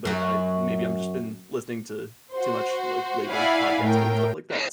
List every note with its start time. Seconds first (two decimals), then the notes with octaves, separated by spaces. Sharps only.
0.05 F#2 F#3
2.32 F#4 C5
3.30 E4 D5 F5 F#5 G#5 B5
3.81 A2 A#4 G5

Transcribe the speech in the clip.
But I maybe I'm just been listening to too much like labor podcasting and stuff like that.